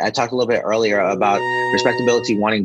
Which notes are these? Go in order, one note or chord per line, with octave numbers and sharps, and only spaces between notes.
B2
A#5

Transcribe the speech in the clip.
I talked a little bit earlier about respectability wanting